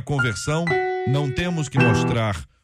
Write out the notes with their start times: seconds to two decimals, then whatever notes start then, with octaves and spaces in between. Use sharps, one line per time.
0.19 F6
0.67 F#4 B6
1.77 B2 E3 G4 G6 E7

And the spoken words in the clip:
conversão, não temos que mostrar